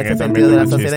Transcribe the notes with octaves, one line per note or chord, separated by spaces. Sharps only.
A3
E4
C3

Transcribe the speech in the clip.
ese sentido de la sociedad.